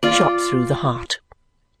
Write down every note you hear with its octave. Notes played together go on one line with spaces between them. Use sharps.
F4 D5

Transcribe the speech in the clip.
shot through the heart.